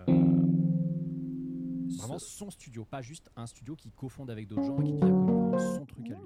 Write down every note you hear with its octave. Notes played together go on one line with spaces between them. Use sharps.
D#3 F3 C4
C#4
D3
F#3
A#3
C5